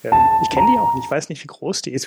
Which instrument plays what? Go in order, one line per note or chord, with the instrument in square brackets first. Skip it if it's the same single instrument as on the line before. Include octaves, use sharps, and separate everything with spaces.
[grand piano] A5
A#5